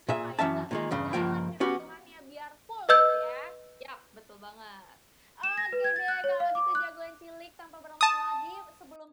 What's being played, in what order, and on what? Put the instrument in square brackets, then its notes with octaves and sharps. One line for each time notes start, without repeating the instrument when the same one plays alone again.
[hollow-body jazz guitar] A#2 G#4 E5
F#2 E3 C#4 E5 A5
A#2 D#3 G#3
E2 G2 C#3
C#2 G2 F3 A#3 A#4 G5
B3 C#4 F#4 G4
[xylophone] B4 D#5 E6 G6
[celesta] E7
A#6
B4
G#6
A6
F#6
C#5
F5
D6
F#6
[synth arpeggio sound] A5 D#6